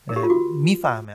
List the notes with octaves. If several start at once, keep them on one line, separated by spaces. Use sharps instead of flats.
A#4
G4
F4
F#4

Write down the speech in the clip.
می‌فهمه.